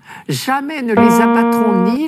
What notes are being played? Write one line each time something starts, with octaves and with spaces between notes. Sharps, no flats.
A#3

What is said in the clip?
Jamais ne les abattront ni